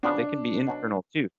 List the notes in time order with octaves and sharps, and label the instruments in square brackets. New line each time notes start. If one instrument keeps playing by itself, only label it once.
[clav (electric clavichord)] C#3 F3 B3 F#4 [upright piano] D4
[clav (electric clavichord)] B2 F#3 C#4 F#4